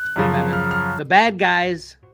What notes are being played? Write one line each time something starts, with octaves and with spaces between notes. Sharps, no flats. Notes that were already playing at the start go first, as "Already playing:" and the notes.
Already playing: F#6
F#2 C#3 F3
F6
F6